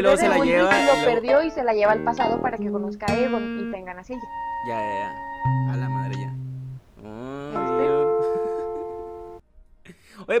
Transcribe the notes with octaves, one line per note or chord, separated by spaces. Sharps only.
A#3 C4 A#4 B5
C#4 A4 A#4 F5
A4 E5
D#2 D#3
E1 G#4 F5 A#5
G#3
A#3
C#4 A#5
C3
F4 A4